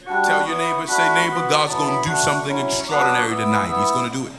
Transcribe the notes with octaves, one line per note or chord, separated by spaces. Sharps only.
G3 D4 F#4 C#6
B3 E4
A3 D4 F#4 B5
B3 F#4
F#3 B3 E4 A5
B5
A3 D4 F#4 C#6
F#3 C#4 E4
F#3 B3 D4 F#4 D6
E6
D6
B3 E4 E6
B3 E4